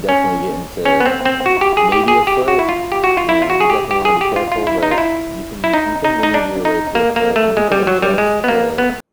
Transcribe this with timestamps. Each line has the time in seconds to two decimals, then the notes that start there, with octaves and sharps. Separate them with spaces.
0.09 C#4
0.85 C#4
1.00 B3
1.06 C4
1.25 C4
1.46 F#4
1.61 G4
1.77 G#4
1.92 G4
2.08 G#4
2.27 G4
2.48 F#4
2.59 E4
2.69 F4
2.92 G4
3.04 F#4
3.17 F4
3.29 E4
3.42 F4
3.50 F#4
3.60 G#4
3.70 G4
3.91 G4
4.05 G#4
4.21 G4
4.36 F4
4.52 F4
4.67 E4
4.83 D#4
4.91 F4
4.98 E4
5.64 E4
5.74 D#4
6.04 D#4
6.23 D#4
6.34 D4
6.65 D#4
6.95 A#3
7.16 A#3
7.36 A3
7.57 G#3
7.72 G3
7.87 F#3
8.02 G3
8.18 G#3
8.44 B3
8.48 A#3
8.78 B3